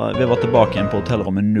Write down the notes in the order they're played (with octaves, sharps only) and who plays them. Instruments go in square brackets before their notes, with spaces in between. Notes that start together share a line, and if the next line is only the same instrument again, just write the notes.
[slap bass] F#2 [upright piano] C#5
[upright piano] B4
[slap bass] F#3 [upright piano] A#4
[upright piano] A4
[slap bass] A#1 [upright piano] C5
[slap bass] E3 [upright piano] D#5
[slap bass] E2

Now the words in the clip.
vi var tilbake igjen på hotellrommet